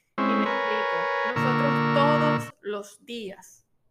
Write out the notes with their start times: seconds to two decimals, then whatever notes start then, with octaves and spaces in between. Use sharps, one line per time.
0.18 G#3 C4 C#4 E4
0.46 A#4 B4 C#5 G#5
1.36 A#2 D3 A#4 C#6 E6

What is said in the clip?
Y me explico, nosotros todos los días,